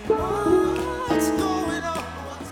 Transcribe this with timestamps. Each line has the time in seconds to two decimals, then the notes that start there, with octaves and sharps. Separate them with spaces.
0.10 A4
0.30 G#4
0.46 E4
0.51 F#4
1.10 E3 A3 D#4